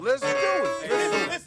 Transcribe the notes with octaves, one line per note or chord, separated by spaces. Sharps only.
D3 A3 B3 C#5
C3
E4
D#4 F4 G#4
G3 C#4 D#4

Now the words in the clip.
Let's myself. do it. Hey, Let's do let's it.